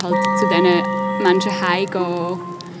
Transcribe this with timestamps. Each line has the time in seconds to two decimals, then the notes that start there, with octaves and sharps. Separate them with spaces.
0.10 G3 C5 A#5 D6 A#6 B6
1.98 F4 C6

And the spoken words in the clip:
halt zu diesen Menschen heimgehen,